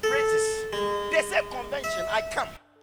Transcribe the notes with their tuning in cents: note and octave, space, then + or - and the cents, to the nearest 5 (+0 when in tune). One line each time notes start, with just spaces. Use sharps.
A4 -10
G#3 -30
E5 -20